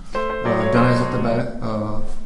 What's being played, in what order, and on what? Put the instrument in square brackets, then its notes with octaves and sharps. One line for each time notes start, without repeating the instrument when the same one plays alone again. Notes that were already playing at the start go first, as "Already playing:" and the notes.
[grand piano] A3 C5
C5
F#3 D5
C#5
B2 C5